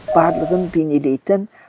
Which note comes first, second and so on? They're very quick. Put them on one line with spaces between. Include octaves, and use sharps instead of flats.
D#5 F#5 E5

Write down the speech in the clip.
барлығын бейнелейтін